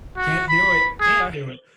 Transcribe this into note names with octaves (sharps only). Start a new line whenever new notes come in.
F#4
B5
G#4